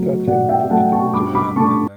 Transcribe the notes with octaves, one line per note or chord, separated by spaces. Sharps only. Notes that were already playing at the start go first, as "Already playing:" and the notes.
Already playing: B2 F#3 A3
B2 D5 F#5
E5 G5
F#3 A3 F#5 A5
A5 C#6
G2 B5 D6
B5 D6
D3 A3 A5 C#6